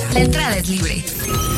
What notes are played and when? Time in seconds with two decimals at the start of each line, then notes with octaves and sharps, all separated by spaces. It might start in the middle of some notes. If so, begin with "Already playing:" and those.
Already playing: A#4 C#5
0.16 D#3 F#3 B3